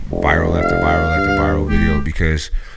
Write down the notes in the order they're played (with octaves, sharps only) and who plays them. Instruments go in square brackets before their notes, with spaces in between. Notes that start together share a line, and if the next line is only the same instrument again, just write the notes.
[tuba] F1
[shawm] F5
[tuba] G2
[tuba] G#3 [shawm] G4